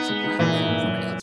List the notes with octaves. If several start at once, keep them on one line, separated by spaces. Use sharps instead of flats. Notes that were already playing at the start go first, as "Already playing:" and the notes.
Already playing: B3 D#4
G#3
D#4
A#2 E3
D#4
A#2
F#2